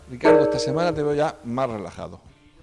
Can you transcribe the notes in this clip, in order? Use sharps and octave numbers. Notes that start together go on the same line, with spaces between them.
D#4 G#4 A#4 C#5 D5